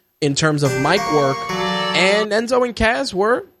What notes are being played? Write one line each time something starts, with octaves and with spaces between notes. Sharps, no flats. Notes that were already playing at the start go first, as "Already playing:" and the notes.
D4 G4
A#3 C#6
F#3 A4 D5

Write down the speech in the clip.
in terms of mic work. And Enzo and Cass were